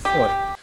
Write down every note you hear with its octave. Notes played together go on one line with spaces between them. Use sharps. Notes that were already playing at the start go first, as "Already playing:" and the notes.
G4